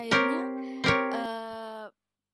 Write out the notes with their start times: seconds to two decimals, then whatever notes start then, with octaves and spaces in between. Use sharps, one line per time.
0.11 C4 G4 A#4 C#5
0.84 C4 G4 A#4 C#5